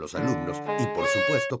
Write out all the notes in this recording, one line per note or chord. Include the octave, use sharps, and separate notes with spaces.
D3
G#3
C#5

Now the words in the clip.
los alumnos y por supuesto